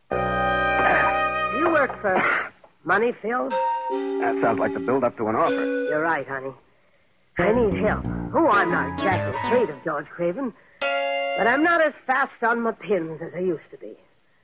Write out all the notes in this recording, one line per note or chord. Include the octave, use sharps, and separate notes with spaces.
B1 C4 D4 D#5 F5 G5
C5 A#5
C#4 G4
C#4 B4
F3
C2
F#2
C2
A#1
F#3 A3 D#4 B5
F2 C#3 G#5
D3 C#4 E4 C#6 G#6
G#2 D5 A5
C#5 A#5 B5
B2 G#3 B3
C#4 F5